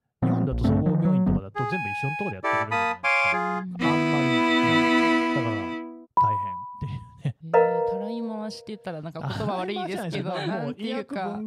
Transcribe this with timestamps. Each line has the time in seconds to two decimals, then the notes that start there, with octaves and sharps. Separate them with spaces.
0.22 A#2 F3 B3 C4
0.52 A#1
0.64 A#1 G2 A3 C4
0.86 D#3 F3 F#3
1.05 F#3
1.26 F#1 D3 F#3 B3
1.55 G#4
1.72 G#5
2.44 E4 G4 A4 D5
2.71 A#3 A5 B5 D#6
3.04 C#5 F5 G#5 C6 D6
3.33 F4 G#4
3.79 B3 E4
6.17 B5
7.54 A#4 B4 D#5 F5 A#5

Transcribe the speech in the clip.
日本だと総合病院とかだと全部一緒のところでやってくれるじゃないですか。あんまりない。はいだから、大変っていうね。えー、たらい回しって言ったらなんか言葉悪いですけど、なんていうか分。